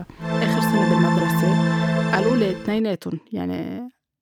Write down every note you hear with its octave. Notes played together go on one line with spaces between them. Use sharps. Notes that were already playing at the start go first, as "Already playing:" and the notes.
E3 A3 C5 A5 A6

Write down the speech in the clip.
آخر سنة بالمدرسة قالوا لي اثنيناتهم يعني